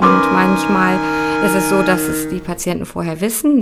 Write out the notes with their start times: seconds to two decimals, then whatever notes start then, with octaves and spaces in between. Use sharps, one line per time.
0.02 D#3 C#4 A#4 B4 G#5 C6 D6